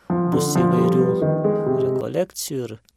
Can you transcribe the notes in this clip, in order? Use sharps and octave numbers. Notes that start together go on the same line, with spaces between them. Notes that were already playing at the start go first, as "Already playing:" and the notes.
F3
D3
F3
G3
B3
D#3
G#3
C3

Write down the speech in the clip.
bus įvairių rekolekcijų ir,